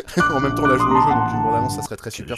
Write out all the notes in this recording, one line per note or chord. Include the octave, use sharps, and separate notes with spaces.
A#1 D6 F#6
A#1
A#1 D6 F#6
C6 D#6
A#2 A#5
A5 C6
A1 F#5 A5
D3
G2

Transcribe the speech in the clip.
en même temps on a joué au jeu, donc une bande-annonce ça serait très super